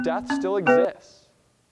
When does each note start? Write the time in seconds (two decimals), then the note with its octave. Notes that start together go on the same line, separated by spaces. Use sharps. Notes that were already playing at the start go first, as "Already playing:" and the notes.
Already playing: B3
0.30 C#4
0.66 B3 G#4 B4 E5